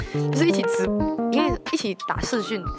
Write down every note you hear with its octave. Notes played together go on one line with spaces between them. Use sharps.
D3
G3
A#4
G#3
D#4
A#3
F4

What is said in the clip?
就是一起直。因为一起打视讯